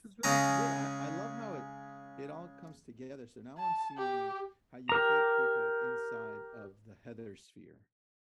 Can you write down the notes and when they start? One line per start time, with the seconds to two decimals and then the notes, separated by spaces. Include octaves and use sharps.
0.23 C#3 G#3 C#4 A#5
3.58 A5
3.98 G4
4.89 G4 A#4 A#5